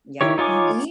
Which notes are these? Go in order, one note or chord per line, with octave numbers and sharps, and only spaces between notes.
D#3 E4 G4 C#5
D#4 F4 C#5 G#5 D6